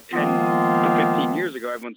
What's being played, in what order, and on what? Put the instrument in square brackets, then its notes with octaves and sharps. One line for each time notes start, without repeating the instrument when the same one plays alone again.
[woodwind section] D#3 F3 G#3 A#3 B3 F4